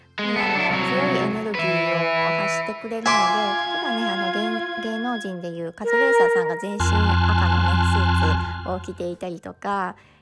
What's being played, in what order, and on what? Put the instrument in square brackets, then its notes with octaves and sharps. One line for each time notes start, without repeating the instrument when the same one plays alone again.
[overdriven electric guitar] G#3
B3 A4
D4 E4
C2 F#3
B4 E5
[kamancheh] F4 [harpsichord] E5 C6 [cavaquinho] G#5 D6 [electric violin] G#6
[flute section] A#4
[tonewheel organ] F2 G#5 A5 C6 F6 F#6